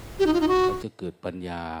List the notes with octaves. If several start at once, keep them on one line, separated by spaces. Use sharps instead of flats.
G4
D#4
F4
D#4
F#4